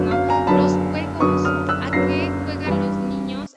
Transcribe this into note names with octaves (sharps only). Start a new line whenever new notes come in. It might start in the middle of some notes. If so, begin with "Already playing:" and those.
Already playing: F#1 F#2 D3 F#3 B3
F5
G#5 A#5
F#1 F#2 D3 F#3 B3 A5 B5
F#1 F#2 D3 F#3 B3 C#6 D#6
D#6 F6
E6 F#6
F#1 F#2 D3 F#3 B3 A#6 C7
G2 E3 G3